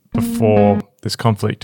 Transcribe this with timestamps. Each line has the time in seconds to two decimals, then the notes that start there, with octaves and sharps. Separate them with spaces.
0.15 A#3
0.56 G#3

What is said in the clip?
before this conflict.